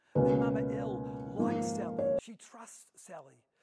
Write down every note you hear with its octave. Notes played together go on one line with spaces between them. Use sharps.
C#2 B2 A#3 C#4 B4
G#2 F3 A#3
C#5